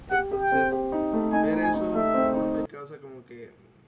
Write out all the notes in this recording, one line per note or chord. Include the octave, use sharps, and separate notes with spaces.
G4 F#5
G4
G5
C4
G4
D#4
A3
D#4 G#5
D#4
G#5
D#4
A3 E5
C4
D#4